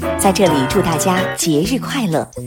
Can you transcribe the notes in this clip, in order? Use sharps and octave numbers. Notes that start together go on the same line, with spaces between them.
E3 F3 C#4 E4 C#5 E5
C2 D3 F#4 E5 A#5 G7
G3
C2 G4 A#4 C#5 A#6 F#7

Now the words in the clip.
在这里祝大家节日快乐。